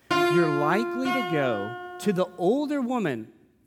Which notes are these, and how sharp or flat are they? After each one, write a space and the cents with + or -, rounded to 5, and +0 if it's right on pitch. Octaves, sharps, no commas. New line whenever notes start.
F4 -5
F4 +45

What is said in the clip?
you're likely to go to the older woman,